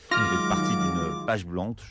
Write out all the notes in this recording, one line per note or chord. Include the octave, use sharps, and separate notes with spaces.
D#3 F#3 G#3 F4 D6 F6 A#6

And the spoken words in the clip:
Vous êtes parti d'une page blanche.